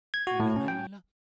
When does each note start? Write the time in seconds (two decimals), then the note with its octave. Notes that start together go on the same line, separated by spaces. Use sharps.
0.14 G#6
0.27 F#4
0.40 A2
0.56 C#4
0.68 G5